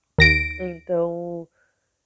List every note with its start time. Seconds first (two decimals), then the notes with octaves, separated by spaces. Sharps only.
0.18 D#2 A#6 D7